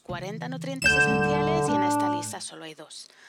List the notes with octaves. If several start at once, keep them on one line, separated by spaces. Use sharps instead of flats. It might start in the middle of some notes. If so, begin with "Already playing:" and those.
C#3 E3
F1 D2 D3 G6 E7
D#1 A1
A2 D4